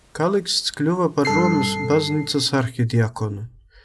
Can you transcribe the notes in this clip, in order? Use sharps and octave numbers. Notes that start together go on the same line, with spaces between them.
G2 A4 C7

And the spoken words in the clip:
Kaliksts kļuva par Romas baznīcas arhidiakonu.